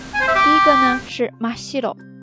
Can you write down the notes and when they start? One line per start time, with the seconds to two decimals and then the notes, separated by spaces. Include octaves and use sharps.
0.14 G#5
0.21 C5
0.28 E5
0.35 G4